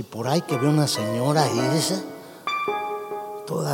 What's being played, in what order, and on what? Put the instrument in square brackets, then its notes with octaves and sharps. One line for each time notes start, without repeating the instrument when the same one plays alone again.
[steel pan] G#4
F4 B4 D6
C5 D#5 B5
C#4 F4 A4 D6
D#4 C#5 D#5 E5 F#5
D6
G#4
G#4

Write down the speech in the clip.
y por ahí que ve una señora ahí, dice, toda